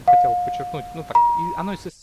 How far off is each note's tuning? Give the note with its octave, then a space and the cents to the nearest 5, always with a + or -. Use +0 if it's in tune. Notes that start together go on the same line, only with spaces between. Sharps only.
F5 +35
A#5 +35